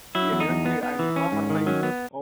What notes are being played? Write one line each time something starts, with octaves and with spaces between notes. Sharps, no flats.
F#3 E4
E2
D#4
E2
B3
B3
E3
C#4
G#2
D#3
F#3 C#4
B3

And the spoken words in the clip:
iyo nimankii aynu soo marnay oo